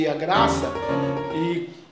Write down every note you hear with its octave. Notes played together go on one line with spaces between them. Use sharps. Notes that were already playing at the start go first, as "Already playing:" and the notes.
Already playing: G5
E2 D3 G3 C#4 D5
C#5
A#4
D5
C#3 F3 A#3 D4 C#5
C#5
A#4
A#4